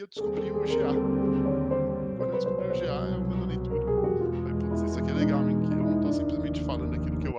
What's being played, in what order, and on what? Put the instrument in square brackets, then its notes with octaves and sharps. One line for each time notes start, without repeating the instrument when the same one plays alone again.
[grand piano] A4
[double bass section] D#2 D3 G3 C4 [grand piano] G#4
[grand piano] A4
G#4
A#4
A#4
A4
G#4
C#5
C5
[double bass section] C2 B2 F#3 [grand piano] C5
[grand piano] B4
C5
C#5
C5
A#4
G#4
G4
F#4
[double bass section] E2 B2 G#3 [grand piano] F4
[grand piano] E4
D4
D#4
D#4
E4
D#4
D4
[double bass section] F1 D#2 D#3